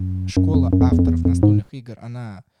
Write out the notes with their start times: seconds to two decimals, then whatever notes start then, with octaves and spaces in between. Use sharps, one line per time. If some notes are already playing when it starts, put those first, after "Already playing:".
Already playing: F#2
0.37 F#2
0.54 F2
0.73 F#2
0.81 F2
0.92 E2
0.99 F2
1.07 E2
1.25 F2
1.43 G#2